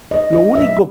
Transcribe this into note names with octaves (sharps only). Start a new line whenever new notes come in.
D#5
D#5
A#2 F#3 A3 E5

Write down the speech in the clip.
Lo único